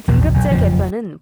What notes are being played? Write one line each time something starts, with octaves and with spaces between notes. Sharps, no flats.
A#1 E2 B2
B1
F#1 F2 F3